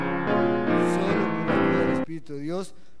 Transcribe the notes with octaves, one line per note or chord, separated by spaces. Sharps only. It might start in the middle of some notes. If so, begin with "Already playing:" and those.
Already playing: C#2 C#3 F3
B2 G#3 C#4 F4
A#2 F3 A#3 D#4
G#2 E3 A3
A1 G2 E3 G3 C4
C4